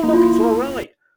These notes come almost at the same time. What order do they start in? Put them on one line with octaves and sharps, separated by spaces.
A#3 E4 F4